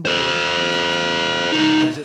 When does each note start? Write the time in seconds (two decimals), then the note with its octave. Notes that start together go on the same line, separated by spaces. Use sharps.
0.05 A4 C5
1.52 C#2 D#4